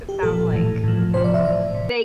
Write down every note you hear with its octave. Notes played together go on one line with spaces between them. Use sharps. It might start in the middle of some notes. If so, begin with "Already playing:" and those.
G4
A#2 F3 A4
A2 E3
A2 F3
C3 F3 C5
D5
E5
A2 E3 D5
C3